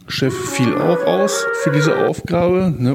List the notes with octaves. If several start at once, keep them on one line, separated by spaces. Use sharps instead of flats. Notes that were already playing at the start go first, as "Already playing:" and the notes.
E4
F#4
C#4
D4
B4
C#5
C#5
G4
A#4
C#5
B4
A#4
G4